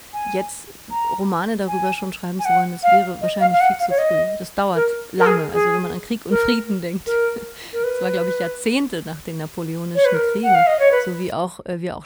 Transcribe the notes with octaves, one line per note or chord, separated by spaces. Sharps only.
G#5
A#5
G#5
G#5
F#5
F5
D#5
F5
F5
F#5
F5
C#5
D#5
A#4
A#4
G#4
G#4
A#4
A#4
A#4
B4
C#5
B4
A#4
F#5
F5
D#5
C#5
B4